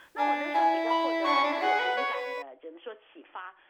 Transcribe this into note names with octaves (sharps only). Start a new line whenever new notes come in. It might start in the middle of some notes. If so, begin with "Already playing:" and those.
D4 G#5
E4 G#5
B5
D4 C#6
C#4
D4
E4
G#4 F#5
B4
C#5
B4